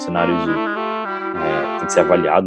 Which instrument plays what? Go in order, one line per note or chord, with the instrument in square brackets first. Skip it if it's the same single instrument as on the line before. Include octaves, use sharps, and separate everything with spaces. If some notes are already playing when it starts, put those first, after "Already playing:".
Already playing: [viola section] C4 D4
[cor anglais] A#3
A3
[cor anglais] G#3 [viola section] D4 E4
[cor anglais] A3
G#3
[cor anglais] A3 [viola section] F4 G4
[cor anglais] G3 [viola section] E4 F#4
[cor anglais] G3
[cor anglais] G3 [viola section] F4 G4
[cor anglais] G#3
A3
G3
[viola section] E4 F#4